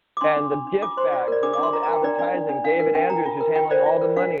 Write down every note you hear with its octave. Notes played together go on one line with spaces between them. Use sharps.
D6
D4 C6
D4
D4
D4
F4 D6
C5 C6
F4 D5
A#4 D5
D4 D6
D6
D4 C6
F4 A#5
A#5
A#4 G5
D4 D5
D4 D5
D4
D4
D4 F5
A#4
D4 G5
D4 A#5
F4
A#4
F4 G5
C5 D5
F4
A#4
D4 F5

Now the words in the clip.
and the gift bags and all the advertising. David Andrews, who's handling all the money.